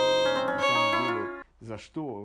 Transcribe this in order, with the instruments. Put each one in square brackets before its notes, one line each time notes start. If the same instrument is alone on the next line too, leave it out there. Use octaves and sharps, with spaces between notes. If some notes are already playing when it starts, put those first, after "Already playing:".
Already playing: [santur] D#4 [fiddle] C5
[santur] C#4
C4
C#4
[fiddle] C#5
[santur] D#4
E4
F4